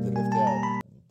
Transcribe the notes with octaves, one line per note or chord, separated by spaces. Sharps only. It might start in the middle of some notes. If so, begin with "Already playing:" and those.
Already playing: B2 G3 A#3
G#5
A5
A#5
B5